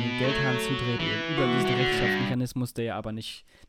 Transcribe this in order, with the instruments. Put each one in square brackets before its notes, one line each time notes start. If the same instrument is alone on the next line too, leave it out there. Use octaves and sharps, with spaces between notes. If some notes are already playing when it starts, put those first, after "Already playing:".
Already playing: [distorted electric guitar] B2
[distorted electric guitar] F#3 [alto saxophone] A3
[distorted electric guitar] E3
[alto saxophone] F#4
[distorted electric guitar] E3
D3
A2
G2